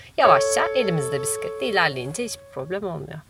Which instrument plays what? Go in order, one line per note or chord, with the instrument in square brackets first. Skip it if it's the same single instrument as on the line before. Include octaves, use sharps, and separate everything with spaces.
[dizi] A4 [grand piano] C#5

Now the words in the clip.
yavaşça elimizde bisikletle ilerleyince hiçbir problem olmuyor.